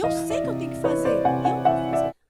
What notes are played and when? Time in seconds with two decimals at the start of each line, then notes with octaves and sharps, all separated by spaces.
0.03 E3 D#5 F5
0.30 D5 E5
0.44 C3
0.84 E3 B4 C#5
1.05 C5 D5
1.25 C3 F#5 G#5
1.45 F#5 G#5
1.65 E3 E5 F#5
1.93 D5 E5